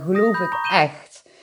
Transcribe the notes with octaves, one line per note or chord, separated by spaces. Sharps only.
D#6 A#6
B5 G6
A#5 C#6
G6 D#7 E7 G7